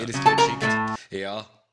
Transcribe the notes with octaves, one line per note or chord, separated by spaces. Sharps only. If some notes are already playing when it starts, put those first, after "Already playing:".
C#3 F#3
A4 A5
A#4 A#5
A2 F#3 A3